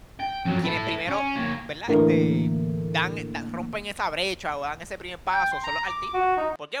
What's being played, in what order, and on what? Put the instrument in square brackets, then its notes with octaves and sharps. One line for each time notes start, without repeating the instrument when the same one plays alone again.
[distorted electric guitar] G5
F2 F#3
E4 A4
C#4
A#3 C#5
[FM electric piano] A2 D3 E3 A3 A#3
[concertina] G5
C6
A#5
D6
F#4
D#4